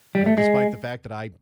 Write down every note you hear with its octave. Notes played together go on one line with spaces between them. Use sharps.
G3
A3
G#3